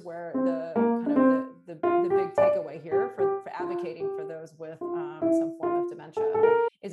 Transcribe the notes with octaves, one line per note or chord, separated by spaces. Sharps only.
C4
A#3
D4
C4
F4
G4
D5
G4
G4
F4
G4
F4
E4
F4
A4
A4
A#4